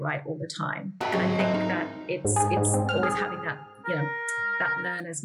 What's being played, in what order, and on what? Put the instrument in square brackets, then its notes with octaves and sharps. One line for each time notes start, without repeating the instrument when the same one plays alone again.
[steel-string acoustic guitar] A2 [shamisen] F#4 E5 B5 [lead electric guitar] D#5 A5
[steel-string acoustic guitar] G#2 F#3 C4 [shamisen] C#3 G#3 C#5
[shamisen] A3 B4 C5
[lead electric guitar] D#4 [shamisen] A#4
[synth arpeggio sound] G#2
G#4
G#2
C4
F6
G#4
[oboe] A#4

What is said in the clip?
right all the time. And I think that it's it's always having that, you know, that learner's